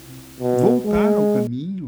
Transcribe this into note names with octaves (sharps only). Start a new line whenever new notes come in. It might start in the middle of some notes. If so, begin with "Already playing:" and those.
B2
G#3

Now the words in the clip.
voltar ao caminho,